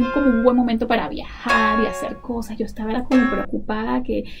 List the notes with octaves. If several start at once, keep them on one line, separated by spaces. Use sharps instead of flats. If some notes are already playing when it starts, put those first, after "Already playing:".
Already playing: F4 C5 F5
F#4 C#5 F5 G#5
C4 F#4 A#4 C#5